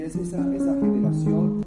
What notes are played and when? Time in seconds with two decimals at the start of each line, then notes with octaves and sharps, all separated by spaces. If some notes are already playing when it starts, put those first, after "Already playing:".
0.15 F3
0.38 C#4
0.60 C#4
0.82 G#3
1.04 D#3
1.27 G#3